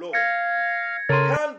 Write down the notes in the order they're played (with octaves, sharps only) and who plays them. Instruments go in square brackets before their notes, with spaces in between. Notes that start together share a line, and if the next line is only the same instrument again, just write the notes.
[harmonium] F5 [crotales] G#6 A#6 C#7
[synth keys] C#3 C6 [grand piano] A4 A#4 C#5 [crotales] A6 D#7